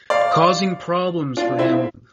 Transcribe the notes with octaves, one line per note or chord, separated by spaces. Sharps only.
D5 F5
D4 F4
C4 E4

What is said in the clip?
causing problems for him